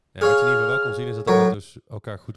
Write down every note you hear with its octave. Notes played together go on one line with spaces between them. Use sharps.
G#4 C#5 F5 F6
A2 F#3 A#4 C#5